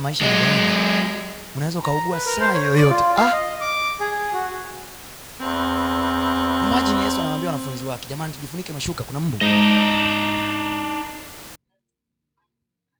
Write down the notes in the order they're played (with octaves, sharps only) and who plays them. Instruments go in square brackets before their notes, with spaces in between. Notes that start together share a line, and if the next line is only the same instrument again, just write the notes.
[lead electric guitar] F#3 G#3
[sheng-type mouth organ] A#5
B4
A#4
C5
C#5
D5
F4
F5
D#5
D6
G#4
F#4
[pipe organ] E2 [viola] C4
[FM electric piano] G#2 [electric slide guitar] D4 D#4 D#5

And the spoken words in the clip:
maisha anavyoenda unaweza ukaugua saa yoyote. Ah! imajini yesu anawambia wanafunzi wake jamani tujifunike mashuka kuna mbu